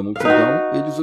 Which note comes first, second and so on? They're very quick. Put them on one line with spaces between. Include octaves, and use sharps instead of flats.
F5 B4 D#4 F#4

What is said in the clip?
a multidão, eles o